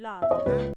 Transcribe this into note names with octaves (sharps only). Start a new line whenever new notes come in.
E5
D#5
C#5
C#2 B4